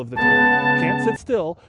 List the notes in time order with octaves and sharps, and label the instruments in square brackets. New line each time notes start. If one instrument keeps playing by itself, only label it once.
[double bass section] C#3 G#3 B3 [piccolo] A5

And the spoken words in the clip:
of the time. Can't sit still,